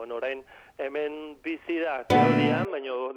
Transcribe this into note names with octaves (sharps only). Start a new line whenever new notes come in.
A#2 D3 A3 B3 D4 F#4 B4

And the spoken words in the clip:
Bueno, orain hemen bizi da teorian, baina